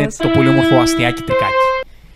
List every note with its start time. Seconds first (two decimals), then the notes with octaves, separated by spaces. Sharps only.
0.19 E4
1.30 C5